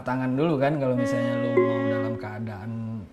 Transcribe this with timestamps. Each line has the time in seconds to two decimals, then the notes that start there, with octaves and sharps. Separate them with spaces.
0.96 C#4
1.57 F#4